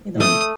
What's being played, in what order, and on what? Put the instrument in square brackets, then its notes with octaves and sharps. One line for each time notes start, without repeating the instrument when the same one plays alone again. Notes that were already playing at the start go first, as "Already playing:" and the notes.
[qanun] A3 [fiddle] D#6